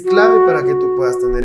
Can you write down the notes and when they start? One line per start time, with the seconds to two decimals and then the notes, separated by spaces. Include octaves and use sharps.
0.04 F#4
0.63 F#4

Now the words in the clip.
clave para que tú puedas tener